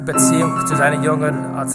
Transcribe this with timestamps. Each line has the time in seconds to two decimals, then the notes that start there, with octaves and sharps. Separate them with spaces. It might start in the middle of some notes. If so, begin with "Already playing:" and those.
Already playing: C3 F3 G#3 C4
0.13 C3 F3 G#3 C4 E6
0.27 E6
0.42 C#6
0.56 E6
0.71 C3 F3 G#3 C4 E6
1.27 C3 F3 G#3 C4